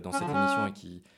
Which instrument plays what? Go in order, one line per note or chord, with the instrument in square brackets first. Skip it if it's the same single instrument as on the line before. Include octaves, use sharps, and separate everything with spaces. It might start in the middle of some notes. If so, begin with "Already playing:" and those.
[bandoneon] C#4
F3
D3
C#4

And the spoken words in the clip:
dans cette émission et qui,